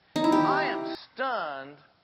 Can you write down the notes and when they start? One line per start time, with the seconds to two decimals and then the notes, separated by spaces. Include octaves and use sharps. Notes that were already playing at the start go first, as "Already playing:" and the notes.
0.16 D#4
0.24 E4
0.32 G4